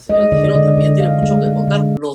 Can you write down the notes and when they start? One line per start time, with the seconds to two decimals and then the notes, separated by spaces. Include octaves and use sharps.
0.09 G#3 D#5
0.32 D3 D5
0.44 D5
0.54 D3 D#5
0.77 D3
1.00 D3 F5
1.23 G#3
1.46 G#3
1.68 D3